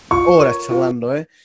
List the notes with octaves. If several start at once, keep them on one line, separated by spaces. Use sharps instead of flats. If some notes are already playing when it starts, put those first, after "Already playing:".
F4 C#6
A#4 C#5
F4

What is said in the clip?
horas charlando, ¿eh?